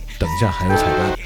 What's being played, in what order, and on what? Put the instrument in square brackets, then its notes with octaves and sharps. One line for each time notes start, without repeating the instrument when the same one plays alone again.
[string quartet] A#5 B5
[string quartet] E3 A3 D#4 [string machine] F#4 C5 [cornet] A4 [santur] G5